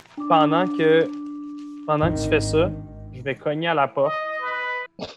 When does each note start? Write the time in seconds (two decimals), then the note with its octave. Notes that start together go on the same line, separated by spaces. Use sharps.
0.18 D4 D6
2.03 G#1 D#3
4.02 D#5
4.41 B4